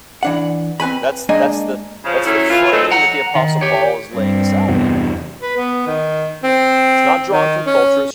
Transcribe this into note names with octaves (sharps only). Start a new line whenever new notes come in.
E3 D4 F#5
C4 B4 G#5 B5
G#3 A#3 D4 D#5 G#5
C#3 F3
F#3 A3 C#4 E4
E3 F4
A3 C4 D#4 A4
F#5 A#5
D#3
G4 C#5
G2 C4
E2 C3 B3
B4
B3
D#3
C4
D#3
C#4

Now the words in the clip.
That's, that's, the, that's the frame that the Apostle Paul is laying this out in. It's not drawn from culture, it's